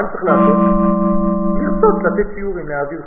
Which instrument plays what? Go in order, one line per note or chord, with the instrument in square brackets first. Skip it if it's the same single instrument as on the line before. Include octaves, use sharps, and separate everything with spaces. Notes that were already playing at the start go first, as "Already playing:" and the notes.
[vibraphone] F#3 G#3 E4 D5 C6 D6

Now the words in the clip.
אני צריך לעשות? לרצות לתת שיעורים, להעביר